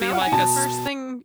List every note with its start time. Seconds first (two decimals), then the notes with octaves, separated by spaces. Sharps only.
0.11 F#5
0.21 G#5
0.32 B2 A5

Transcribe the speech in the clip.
be that would like be a the s- first thing.